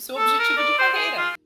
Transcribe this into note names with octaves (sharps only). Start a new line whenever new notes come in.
A4
A#4
D5
C5
G#4
F4